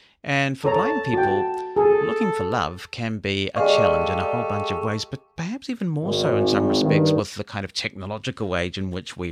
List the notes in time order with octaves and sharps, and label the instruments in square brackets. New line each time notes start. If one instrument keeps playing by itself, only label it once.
[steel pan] A4 C#5 A#5 [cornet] A5
[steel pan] F#4 G5
[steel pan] G#4 [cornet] A4
[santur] G#3 F5 [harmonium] G4 A4 [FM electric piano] D5 [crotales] C#6
[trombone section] G#1
G2 D#3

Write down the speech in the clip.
And for blind people, Looking for love can be a challenge in a whole bunch of ways, but perhaps even more so in some respects with the kind of technological age in which we